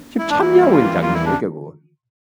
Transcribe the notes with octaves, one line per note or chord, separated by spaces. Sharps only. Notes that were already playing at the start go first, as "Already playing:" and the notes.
E2 E3 G3 A#3 E4
D4
E4
F4
F4
E4
D4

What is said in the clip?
지금 참여하고 있는 장면이에요, 결국은.